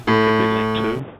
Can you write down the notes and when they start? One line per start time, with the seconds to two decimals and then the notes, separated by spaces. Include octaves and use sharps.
0.07 A2